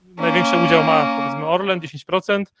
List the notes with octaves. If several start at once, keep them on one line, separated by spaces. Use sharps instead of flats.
A#3 C#4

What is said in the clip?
największy udział ma powiedzmy Orlen, 10%,